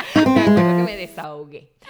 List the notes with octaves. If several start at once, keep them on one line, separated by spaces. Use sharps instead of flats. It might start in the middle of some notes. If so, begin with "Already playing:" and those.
D#4
C4
E4
G#3
F3